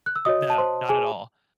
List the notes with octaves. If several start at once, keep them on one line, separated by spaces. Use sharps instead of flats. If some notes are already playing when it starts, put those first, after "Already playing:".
F#6
E6
F#4 C#5 D#5 D#6
A5
C5 C6
G#4 G#5